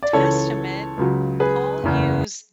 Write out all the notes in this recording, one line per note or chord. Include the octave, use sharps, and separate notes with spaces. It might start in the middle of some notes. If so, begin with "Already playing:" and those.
D5
C#2 C#3 E3 A4 C#5
C#2 C#3 F#3
G#4 B4
F#1 E2 C#3